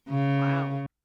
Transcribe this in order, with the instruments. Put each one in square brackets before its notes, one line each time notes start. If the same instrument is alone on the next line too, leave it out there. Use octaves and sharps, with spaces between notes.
[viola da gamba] C#3